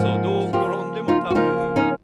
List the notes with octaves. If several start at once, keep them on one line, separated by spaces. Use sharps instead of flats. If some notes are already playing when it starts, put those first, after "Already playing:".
Already playing: G#2 F3 A#3
C#3 F3 A#3 F4 G4
D#4 F4
F#4
C#3 F3 A#3 D#4 F4
C#4 D#4